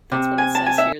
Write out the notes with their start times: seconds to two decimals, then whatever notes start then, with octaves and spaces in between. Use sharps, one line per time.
0.12 C3
0.38 G#5
0.55 A5
0.66 G#5
0.78 E5